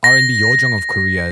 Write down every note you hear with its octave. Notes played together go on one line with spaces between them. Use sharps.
A#6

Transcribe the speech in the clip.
R and B yojong of Korea.